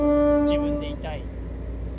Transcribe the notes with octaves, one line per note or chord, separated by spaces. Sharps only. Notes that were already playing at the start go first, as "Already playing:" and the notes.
Already playing: D4